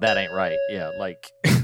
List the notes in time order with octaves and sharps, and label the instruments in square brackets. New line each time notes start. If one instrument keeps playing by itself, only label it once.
[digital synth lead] C#5